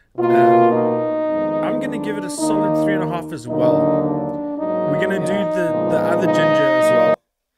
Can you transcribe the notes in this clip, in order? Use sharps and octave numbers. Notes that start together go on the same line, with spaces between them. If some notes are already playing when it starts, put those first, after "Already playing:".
B2 A#3 F4
D#4
F2 D#3 G#3 B3
D4
D#2 D#3 A#3 D#4
D#2 D3 F#3 A#3 D#4
D4
G#2 F#3 A#3 D#4
D#4
A#2 F3 G#3 B3
D#4
A#2 F#3 A#3